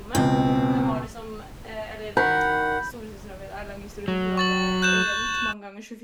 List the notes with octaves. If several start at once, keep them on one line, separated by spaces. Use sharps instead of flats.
C#2 B2 C4
D#3 F#5 B5 G6
F#3
C#6 A6 F#7
F#6 G6 E7